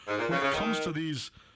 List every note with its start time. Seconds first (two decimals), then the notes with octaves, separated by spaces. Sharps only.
0.07 G#2
0.19 A#2
0.30 C#3
0.42 C#3
0.54 D#3